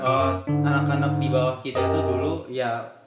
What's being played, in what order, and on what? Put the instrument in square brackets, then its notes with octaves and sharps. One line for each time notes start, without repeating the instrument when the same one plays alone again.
[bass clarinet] B2 [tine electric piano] D6
[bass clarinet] F#2
[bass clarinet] G#2 [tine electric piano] D3 D4
[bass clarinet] F#2 [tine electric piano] G4 A#4 D#5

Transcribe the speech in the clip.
eh, anak-anak di bawah kita itu dulu ya